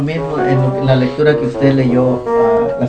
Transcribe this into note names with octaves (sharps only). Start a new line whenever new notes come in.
C#3
F#4
G3
G3
C#3
A#2
A2
C2
E2
B2
A#3
C#4